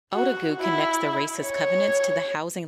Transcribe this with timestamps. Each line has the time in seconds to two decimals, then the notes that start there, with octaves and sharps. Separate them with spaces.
0.14 F#4
0.61 E4
1.41 C#5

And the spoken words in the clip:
Odugu connects the racist covenants to the housing